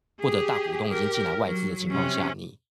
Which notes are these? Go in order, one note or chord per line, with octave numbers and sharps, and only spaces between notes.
G4 G#4
G4 A#4
F#3
C3 C#4